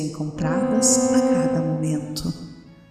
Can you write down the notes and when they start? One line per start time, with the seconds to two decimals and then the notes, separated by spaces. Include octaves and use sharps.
0.39 B3 C4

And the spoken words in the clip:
encontradas a cada momento.